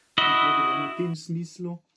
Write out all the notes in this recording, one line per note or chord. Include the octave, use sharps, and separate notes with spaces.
E4 F#4 D#5